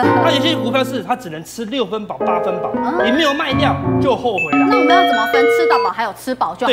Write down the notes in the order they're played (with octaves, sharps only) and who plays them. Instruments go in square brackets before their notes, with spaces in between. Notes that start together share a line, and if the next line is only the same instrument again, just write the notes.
[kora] A#2 C4 D4 A#4
[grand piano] A3 G#4 C5 D#5
B3 A#5
B4 D#5 G6 G#6
A6
F#2 A2 C#3 C#6 D7
A#1 F2 F#4
[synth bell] E7
C#4
B4
F5
F#6
A#4
B5